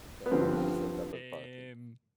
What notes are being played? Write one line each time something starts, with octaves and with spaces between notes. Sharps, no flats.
B3
G2 D3 F3 C4